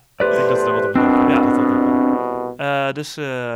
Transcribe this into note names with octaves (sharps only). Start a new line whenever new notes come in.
E2 A3 G4 B4 C5 D5
C2 B2 C4 D4